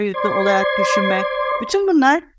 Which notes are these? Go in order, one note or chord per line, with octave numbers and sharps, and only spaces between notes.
C5 D5 C6 G#6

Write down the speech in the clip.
yüzlü olarak düşünme. Bütün bunlar